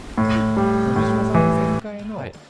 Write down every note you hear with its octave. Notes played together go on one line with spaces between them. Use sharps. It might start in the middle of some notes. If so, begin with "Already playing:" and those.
A2
G3
A2
E3